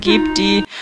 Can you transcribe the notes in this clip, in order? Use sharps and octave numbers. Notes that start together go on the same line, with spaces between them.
F4
D#4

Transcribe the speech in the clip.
gibt, die